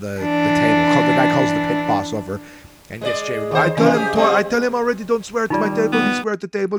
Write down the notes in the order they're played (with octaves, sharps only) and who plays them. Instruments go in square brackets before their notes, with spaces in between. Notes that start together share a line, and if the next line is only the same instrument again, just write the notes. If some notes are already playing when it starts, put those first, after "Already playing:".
[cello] E3 D4
[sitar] G#3 B4 D5
D#2 C5
C3 E3
G4 G#4
G3 G#3 C4
[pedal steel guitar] D#3 G3 [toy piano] D#4 F4 D5
[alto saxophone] B3